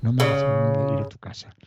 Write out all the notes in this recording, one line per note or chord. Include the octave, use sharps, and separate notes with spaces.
C#3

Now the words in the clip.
No me hagas ir a tu casa.